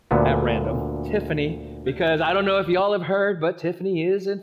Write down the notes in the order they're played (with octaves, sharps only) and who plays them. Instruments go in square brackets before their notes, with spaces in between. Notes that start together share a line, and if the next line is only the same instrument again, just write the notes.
[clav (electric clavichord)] D2 A#2 D3 B3